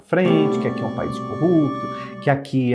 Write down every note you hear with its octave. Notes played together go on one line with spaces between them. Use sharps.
C2 B2 A3 G4 D5 C#6